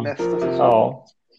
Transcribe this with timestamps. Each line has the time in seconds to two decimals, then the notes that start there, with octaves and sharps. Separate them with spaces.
0.19 F3 A#4
0.41 C3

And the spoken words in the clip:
nästa säsong. Ja,